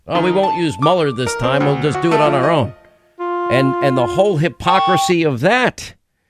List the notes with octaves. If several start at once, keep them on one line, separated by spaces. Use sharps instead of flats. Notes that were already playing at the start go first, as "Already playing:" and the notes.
D#3
A5
D6
A#4
C4
D2
F#4
A3
F3
D#5
F4
G5 C#6